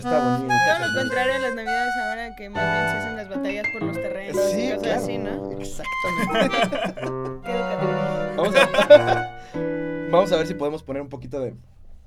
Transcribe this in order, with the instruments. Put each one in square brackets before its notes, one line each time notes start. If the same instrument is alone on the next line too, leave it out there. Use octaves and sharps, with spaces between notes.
[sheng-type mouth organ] B3
G#5
F#6
C5
F#5
[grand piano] G2 E5 [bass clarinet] E3 [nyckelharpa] F#5 [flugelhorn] A5
[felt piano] C#4
E7
C7
A1
C5
[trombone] G2 [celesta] F#4 D5
[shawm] C6
[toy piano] E4 A#4 G5
[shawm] G4
[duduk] C3
[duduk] F#3 [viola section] B4 F5
[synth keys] D#3 G3 F#4 [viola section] B4 D5 F5
[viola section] C5 C#5
[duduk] A#2 [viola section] F#5
[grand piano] E3 [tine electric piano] D4 [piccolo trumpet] B4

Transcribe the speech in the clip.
Está bonito. Todo lo contrario a las navidades ahora que más bien se hacen las batallas por los terrenos y cosas claro. así, ¿no? Exactamente. Qué educativo. Vamos a, vamos a ver si podemos poner un poquito de